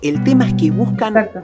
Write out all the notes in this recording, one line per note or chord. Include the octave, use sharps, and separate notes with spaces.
B2 F#3 G3 B3